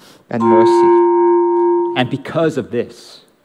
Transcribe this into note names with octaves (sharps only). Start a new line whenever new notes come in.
F4 G5 A#5 C6